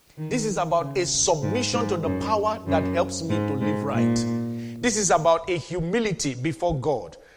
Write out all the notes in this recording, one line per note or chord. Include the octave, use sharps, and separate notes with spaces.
D#3
C#3
G#2
G#2
F#2
F#2
G#2
G#2
A#2